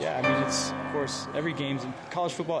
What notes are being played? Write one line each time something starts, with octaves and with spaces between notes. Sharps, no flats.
G1 C4 D5 D7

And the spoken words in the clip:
Yeah, I mean it's of course every game's college football.